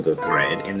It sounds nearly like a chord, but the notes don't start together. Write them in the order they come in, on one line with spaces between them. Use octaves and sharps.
B4 F5 A4 C6 D#5